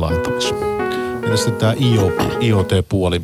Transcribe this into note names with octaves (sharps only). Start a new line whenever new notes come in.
B2 B4
B2 B4
G#3 G#4
G#3 G#4
B2 F#4
B2
A#2
A#4
G#3 B4
A#4
B2
B2
F#3 G#4
F#4
B2 G#4
A#4
G#3 G#4
A#4
A#2 G#4
A#4
G#3 B4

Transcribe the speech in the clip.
laajentamisen. Entä sitten tämä IO, IoT-puoli?